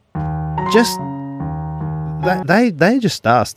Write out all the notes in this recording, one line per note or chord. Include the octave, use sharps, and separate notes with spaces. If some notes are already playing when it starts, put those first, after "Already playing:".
D#2
F#3 A#5
C6
A#5
C#3
D#2
D#2
F#3 G#5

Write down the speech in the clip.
just they they they just stars.